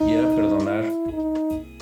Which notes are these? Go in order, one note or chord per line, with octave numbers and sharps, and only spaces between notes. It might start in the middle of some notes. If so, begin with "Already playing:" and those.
Already playing: D#4
E4
D#4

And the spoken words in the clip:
y era perdonar